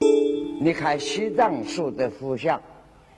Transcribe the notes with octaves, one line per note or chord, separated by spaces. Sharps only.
D4 E4 G#4 A4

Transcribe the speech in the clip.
你看西藏树的佛像，